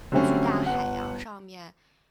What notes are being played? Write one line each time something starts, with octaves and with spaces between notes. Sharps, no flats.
D3 F#3 G3 A3 C4 C#4
G1 F#5